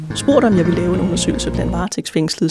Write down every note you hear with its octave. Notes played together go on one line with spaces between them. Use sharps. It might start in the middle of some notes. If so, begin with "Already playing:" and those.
Already playing: D#3
G#2
G#2
G#2
G#3
G3
A#1 F3
A#1
A#1
A#2
A#1